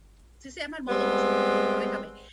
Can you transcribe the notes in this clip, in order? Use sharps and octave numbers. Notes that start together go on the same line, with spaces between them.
G3 G#3 B3 C4